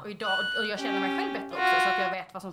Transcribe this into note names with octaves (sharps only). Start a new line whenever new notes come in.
F#6
C#4 G4
F4 F#4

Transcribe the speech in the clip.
Och, idag, och jag känner mig själv bättre också, så att jag vet vad som